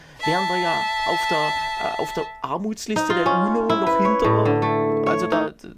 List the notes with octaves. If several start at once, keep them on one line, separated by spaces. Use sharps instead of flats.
E5 A5
D#4
F4
C#4
E4
B4
C#5
A2
D3
A3
C#5
D#4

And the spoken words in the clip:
wären wir ja auf der, äh, auf der Armutsliste der UNO noch hinter, also da,